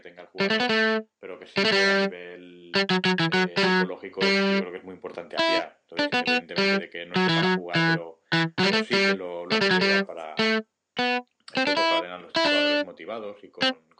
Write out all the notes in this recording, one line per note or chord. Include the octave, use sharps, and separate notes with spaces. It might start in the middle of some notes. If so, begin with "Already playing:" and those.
G3
A3
B3
A3
G3
A3
G3
G3
F#3
F#3
E3
F#3
G3
F#3
G3
E4
D4
B3
B3
G3
F#3
E3
F#3
E3
E3
F#3
G3
A3
G3
A3
G3
F#3
G3
A3
B3
C4
D4
E4
E4
D4
C4